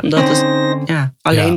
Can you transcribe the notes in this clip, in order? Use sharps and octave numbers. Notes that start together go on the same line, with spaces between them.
D3 C4 C#4 D#4 C5 A#6